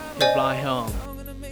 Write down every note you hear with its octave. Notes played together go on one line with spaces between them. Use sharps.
C5 D5 D#5 G#5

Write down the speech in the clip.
to fly home.